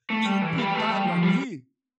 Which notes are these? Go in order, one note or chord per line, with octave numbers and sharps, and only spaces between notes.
A3
G3
E3
G3
A3
G3
F3
G3